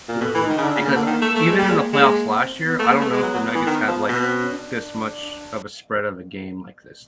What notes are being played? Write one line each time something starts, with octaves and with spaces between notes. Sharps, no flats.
A#2
B2 A4
E3
D#4
D#3
C#3
D3 D4
C#3 D4
C#3 A#3
D3 A#3
D#3 A#3
A3
A#3
A3
B3
G#3
A#3
G3
G#3
G#3
C4
B3
A3 A#3
G#3
A3 B3
G#3
F#3
F#3
E3
D#3
F3
B2 B3
B3
C4
C#4
D4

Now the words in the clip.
Mm-hmm. Because even in the playoffs last year, I don't know if the Nuggets had like this much of a spread of a game like this.